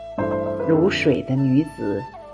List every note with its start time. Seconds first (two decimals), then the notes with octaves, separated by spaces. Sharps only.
0.18 G2 E3 A3 C5
0.31 C5
0.46 C5
0.60 B4
0.73 F2 D3 A3 A4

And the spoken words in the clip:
如水的女子，